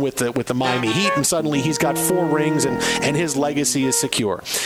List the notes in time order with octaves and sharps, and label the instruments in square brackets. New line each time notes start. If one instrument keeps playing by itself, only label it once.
[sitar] F3 G3
A3
[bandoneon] C#5
[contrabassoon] A2
[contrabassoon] A#1 [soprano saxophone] A#4
[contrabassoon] E3
E1
B2
[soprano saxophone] A#4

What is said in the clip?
with the with the Miami Heat, and suddenly he's got four rings, and and his legacy is secure.